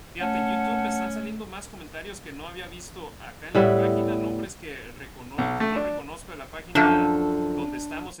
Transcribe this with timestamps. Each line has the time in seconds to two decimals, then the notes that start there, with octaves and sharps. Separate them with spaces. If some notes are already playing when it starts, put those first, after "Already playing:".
0.21 A3 C#4 F#5 A5
3.55 A2 G3 B3 E4
5.38 B1
5.60 A3
5.76 D4
6.75 F#2 F3 D4 A4